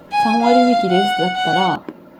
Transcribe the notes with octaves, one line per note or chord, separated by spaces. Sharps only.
G#5
F5
F#5
F#5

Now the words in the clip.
3割引きですだったらあ